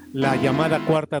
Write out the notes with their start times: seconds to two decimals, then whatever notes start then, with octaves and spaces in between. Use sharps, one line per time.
0.22 D#3 G#3 B3 E4
0.33 F4
0.43 E4
0.54 F4